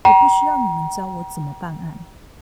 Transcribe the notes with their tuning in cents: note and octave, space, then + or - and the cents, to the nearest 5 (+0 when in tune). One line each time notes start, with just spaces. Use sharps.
G5 -35 A#5 +35